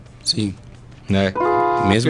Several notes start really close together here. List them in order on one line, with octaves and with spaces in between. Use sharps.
B4 F4 G#4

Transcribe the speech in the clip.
Sim. Né? Mesmo